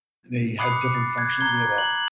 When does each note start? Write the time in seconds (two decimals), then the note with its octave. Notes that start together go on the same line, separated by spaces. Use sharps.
0.59 B5 D6 D#6 F#6 C7 C#7
0.94 A6
1.18 F#6 G#6
1.41 A#5 G#6 G7
1.77 F#6 F#7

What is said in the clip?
They have different functions. We have a